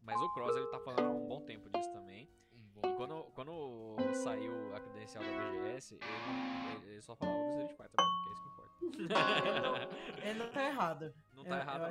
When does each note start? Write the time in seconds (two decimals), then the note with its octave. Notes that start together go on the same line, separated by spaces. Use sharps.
0.11 G#5 C6
0.46 G#4 A#4
0.98 D3 B3
1.74 F4
2.84 F#4
3.98 C4 B4
5.19 E4 F#4 E5
6.02 A#2 C#3
6.27 C4
7.22 D4
7.99 C#6
9.15 F#3 G#3 C4 C#4 F#4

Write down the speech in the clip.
mas o Cross ele tá falando há um bom tempo disso também. Um bom E quando, quando saiu a credencial da BGS, ele não ele ele só falava do Street Fighter mesmo, que é isso que importa. Ele não, ele não tá errado. Não tá eu, errado, Eu não.